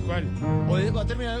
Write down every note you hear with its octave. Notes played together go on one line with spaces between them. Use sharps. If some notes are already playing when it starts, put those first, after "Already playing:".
Already playing: G#1 F#2
A#1 G#2 D#3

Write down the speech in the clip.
cuál? O de- va a terminar